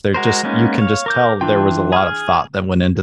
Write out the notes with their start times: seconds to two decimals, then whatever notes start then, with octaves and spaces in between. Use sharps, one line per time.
0.14 G#3 F#4 A#4 C5
0.43 G#3 A#3 B3 C#4 D#4
0.79 C#5 F5
1.06 A#4 D6 G6
1.41 E3 D4 F4 G5
1.92 G#4 D#6 F6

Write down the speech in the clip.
they're just you can just tell there was a lot of thought that went into